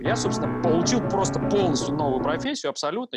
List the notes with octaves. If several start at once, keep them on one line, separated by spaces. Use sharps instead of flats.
B1
B2 A3
B1
B2 A3
C#2
B2 A3 C#4
C#2
B2 A3 C#4
B1
B2 F#3 C#4
B1
B2 F#3 C#4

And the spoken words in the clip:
Я, собственно, получил просто полностью новую профессию, абсолютно.